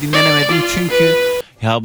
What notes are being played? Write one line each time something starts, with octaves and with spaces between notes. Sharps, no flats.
D5
F4
B4